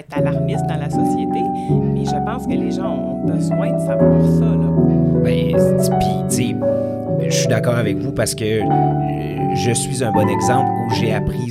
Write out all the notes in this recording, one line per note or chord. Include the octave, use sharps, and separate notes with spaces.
E2 C#3 G3 C#4 E4 C#5
E5
F#5
G2 F#3 B3 D4 G5
G5
C#2 C#3 F#3
F#5
B2 F#3 C#4 E4
E5
G2 E3 G3 C#4
E5
D5
E5
C#5
E2 B2 G3 C#4 C#5
E2 C#3 F#3 B3 E4
B4
F#2 C#3 G3 C#5
D5
E5
F#5
A2 G3 B3 D4
C#5
D5
C#3 E3 G3 C#5
B4
C#5
E5
D2 D3 G3 D4
D2 D3 A3 C#4 E4 G5
F#5
E5
F#5
C#3 F#3 C#4 G5
G5
A2 F#3 C#4 A5
B5
A5
G5
F#5
G2 D3 F#3 A5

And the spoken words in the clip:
être alarmiste dans la société. Mais je pense que les gens ont besoin de savoir ça. Là. Ben, c- puis, tu sais, je suis d'accord avec vous parce que euh, je suis un bon exemple où j'ai appris